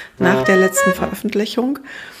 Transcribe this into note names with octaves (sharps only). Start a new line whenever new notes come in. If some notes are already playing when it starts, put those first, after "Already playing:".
C3
D#5
C#5
D#2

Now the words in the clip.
nach der letzten Veröffentlichung.